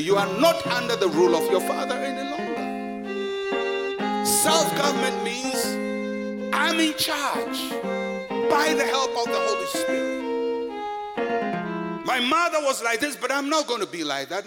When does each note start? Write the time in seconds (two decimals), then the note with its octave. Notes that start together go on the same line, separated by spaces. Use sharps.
0.10 E3
0.17 C#3 F3 C#5
0.65 C#3 F3
1.06 G3
1.13 F3 G#3 A#4
1.25 G#3 C4
1.36 G#3 C4
1.49 G#3 C4
1.61 F4
2.39 G#3
2.47 A#3
2.56 G#3 C4
3.05 G4
3.52 A#3 C#4
4.00 G#3 C4 G#4
4.47 G3 A#3
4.60 E3 G3
4.72 E3 G3
4.83 G3 A#3
4.90 C4
4.95 G3 A#3
5.43 C4 C5
5.54 A#3
5.63 G#3 C4
6.39 C5
7.35 A#3 C#4
7.46 C4 E4
7.58 C4 E4
7.71 A#3 C#4
7.83 G3 A#3 C5
8.30 G#3 C4 A#4
8.43 A#3 C#4
8.50 E4
8.55 A#3 C#4
8.66 G#3 C4
8.78 A#3 C#4
9.26 A#3 C#4 C#5
9.74 E4 C5
9.88 C4 E4
10.22 A#4
10.70 G#4
11.17 A#3 C#4 F4
11.29 A#3 C#4
11.42 G#3 C4
11.53 F3 G#3
11.65 E4